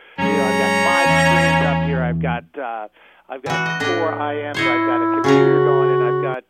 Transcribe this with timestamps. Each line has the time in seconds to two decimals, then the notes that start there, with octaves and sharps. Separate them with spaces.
0.18 F#2 G#3 C#4 A#5
1.06 E2 E5
3.46 E3 F#4
3.66 D#5
3.80 A2 D4 D#5
4.54 E4 C5 C#5 D#5
5.24 C#3 C#4 F#4 A#5